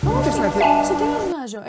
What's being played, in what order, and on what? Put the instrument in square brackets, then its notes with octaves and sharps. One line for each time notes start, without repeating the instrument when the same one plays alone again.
[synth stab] C#2 [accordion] G2 B2 D4
[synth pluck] E5 G#5 A5